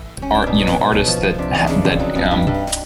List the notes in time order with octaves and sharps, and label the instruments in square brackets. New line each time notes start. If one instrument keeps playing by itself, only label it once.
[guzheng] C#4
D4
B2 D#4
F#3
F#3
B2
F3
F3
C3 D4
E2 D#4
C#3 D4
F2
F#3 D#4
F2
G2
G2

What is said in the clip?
art, you know, artists that that um,